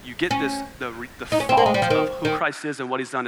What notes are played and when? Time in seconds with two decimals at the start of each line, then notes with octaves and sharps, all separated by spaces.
0.31 C#4
1.32 D#4
1.40 C#4
1.49 C4
1.57 A#3
1.66 G#3
1.74 G3
1.82 F3
1.90 D#3
2.25 D#3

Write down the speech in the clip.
you get this, the, the thought of who Christ is and what he's done.